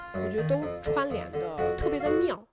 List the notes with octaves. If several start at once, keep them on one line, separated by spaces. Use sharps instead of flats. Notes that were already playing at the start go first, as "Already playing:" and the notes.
Already playing: F4 F5
F#2
D#3
F2
D3
F2
D3
F2 F#4 F#5
D3
F5
F2 F#4 F#5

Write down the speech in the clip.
我觉得都串联的特别的妙。